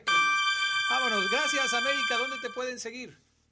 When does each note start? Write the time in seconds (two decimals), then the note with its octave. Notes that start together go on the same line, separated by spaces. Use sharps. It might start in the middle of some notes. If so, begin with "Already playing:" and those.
0.08 D6 G6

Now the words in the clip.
Vámonos, gracias América, ¿dónde te pueden seguir?